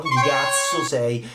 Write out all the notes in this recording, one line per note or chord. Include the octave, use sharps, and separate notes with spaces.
C#6
C6
G5
C#5